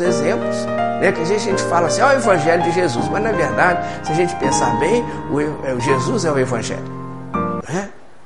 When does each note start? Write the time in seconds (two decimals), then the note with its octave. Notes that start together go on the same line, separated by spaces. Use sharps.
0.05 A#2 G3 A#3 D5
0.41 D#5
0.68 D#5
0.78 F5
1.14 A#4
1.51 A#2 G3 D4 C5
1.87 D5
2.24 F5
2.35 G5
2.45 F5
2.60 G#5
2.97 F2 D3 G#3 D#4 G5
3.33 C5
3.51 D#5
3.70 F5
4.06 G5
4.43 D#2 D3 G#3 D#4 A#5
4.52 G#5
4.61 A#5
5.80 A#5
5.88 C3 F3 C4 C6
7.34 G2 F3 A#3 D4 D6